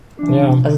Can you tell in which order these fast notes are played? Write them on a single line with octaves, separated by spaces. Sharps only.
D4 E3 F3